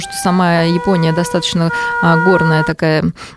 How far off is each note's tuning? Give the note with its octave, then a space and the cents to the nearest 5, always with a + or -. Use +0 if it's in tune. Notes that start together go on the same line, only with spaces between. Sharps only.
G5 +10
B4 -25
A#4 +35